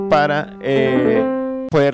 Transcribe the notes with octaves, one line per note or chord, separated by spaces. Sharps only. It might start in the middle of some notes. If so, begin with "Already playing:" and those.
Already playing: G3
A3
C4
D4
A3
C4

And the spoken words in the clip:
para eh, poder